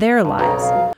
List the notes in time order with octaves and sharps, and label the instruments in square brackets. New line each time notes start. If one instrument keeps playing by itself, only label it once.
[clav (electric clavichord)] G2
[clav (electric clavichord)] B1 F2 C#3 [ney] A#5
[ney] F5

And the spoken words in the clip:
their lives,